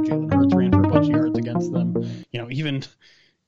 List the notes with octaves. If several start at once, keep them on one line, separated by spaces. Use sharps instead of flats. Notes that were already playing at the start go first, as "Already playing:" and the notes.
Already playing: D#4
D#3
G2 C#4
F#3
G2 D4
D#4
D#3 D4
A#2 D#4
A#2
F3
F3
A#2